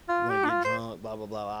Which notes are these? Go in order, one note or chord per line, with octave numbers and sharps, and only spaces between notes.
F4
G4
D4
F4
C5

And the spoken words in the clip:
you want to get drunk, blah blah blah.